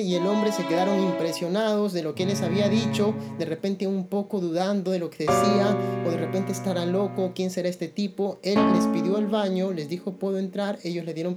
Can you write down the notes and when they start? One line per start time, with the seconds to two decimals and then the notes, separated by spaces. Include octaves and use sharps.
0.12 C#4 E4
2.15 A2 C#3
5.28 B2 G3 C#5 F5 D6
8.56 A3 C#4 D#5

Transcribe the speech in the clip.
y el hombre se quedaron impresionados de lo que él les había dicho, de repente un poco dudando de lo que decía, o de repente estará loco, ¿quién será este tipo? Él les pidió al baño, les dijo, ¿puedo entrar? Ellos le dieron